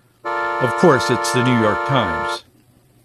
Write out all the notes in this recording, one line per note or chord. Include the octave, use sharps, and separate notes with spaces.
F4 A4 A#4 D5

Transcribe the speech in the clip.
Of course, it's the New York Times.